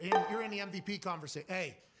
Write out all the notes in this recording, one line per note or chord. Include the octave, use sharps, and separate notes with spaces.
A4 G5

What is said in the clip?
And you're in the MVP conversation. Hey,